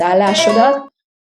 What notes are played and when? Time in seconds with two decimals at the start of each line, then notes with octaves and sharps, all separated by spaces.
0.27 D#4
0.38 E4
0.49 C#5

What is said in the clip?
állásodat,